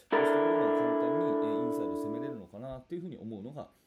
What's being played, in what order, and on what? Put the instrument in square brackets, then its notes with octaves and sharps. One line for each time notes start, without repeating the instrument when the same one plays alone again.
[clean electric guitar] D4 E4 A4 A#4